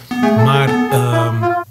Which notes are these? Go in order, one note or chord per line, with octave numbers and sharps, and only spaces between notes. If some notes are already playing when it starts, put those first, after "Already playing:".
B3
A3 G#4
A4
G#4
B3 A4
G#4
E4
F4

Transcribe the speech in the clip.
Maar ehm,